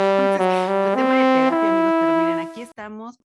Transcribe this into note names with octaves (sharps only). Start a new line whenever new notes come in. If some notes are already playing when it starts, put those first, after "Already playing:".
Already playing: G3
F#3
G3
C4
E4